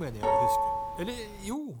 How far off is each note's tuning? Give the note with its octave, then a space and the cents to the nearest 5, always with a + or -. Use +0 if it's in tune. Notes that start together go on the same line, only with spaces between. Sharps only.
A4 +0 C#5 +0 A#5 +0